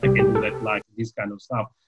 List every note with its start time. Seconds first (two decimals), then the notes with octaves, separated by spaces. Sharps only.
0.03 C2 C3 G3 G4
0.19 G4
0.35 A4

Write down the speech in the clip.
I can do that. Like this kind of stuff.